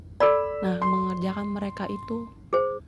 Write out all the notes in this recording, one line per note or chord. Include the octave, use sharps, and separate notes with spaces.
A4 D5 B5 E6
C6
G#4 C5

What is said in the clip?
nah mengerjakan mereka itu